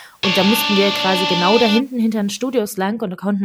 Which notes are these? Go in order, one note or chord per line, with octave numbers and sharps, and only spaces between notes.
D4 C#5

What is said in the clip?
Und da mussten wir quasi genau da hinten hinter den Studios lang und da konnten